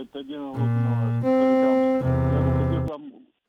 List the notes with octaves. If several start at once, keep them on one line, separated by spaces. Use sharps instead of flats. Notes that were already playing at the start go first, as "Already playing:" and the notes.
A#2
C4
E2 C3